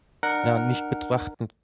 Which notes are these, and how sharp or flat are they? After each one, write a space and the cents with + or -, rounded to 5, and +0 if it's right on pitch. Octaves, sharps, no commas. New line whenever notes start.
D4 +40 A#4 +0 F#5 +0